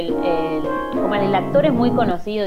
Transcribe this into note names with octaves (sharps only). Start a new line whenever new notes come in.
C#4 D#4 F4 F#4 A#4
C5 C#5
C4 C#4 F4 A4 D#5 E5
C#3 G3
D#3 F3 F#3 D#4
A#2 A#3 B3 G#4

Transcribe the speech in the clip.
el, el- como el actor es muy conocido